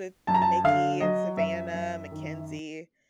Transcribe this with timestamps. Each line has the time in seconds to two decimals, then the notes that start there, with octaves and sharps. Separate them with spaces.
0.27 F#2 A5
0.34 A#5
0.42 A5
0.64 D3 F5
1.00 F#3 D#5
1.37 F#2 E5
1.74 F#2
2.11 D#3